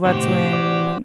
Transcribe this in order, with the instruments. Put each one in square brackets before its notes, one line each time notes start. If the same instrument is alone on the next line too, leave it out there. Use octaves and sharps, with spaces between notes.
[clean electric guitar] A2 C3 D#3 [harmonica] F#4 G4 C5
[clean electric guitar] D5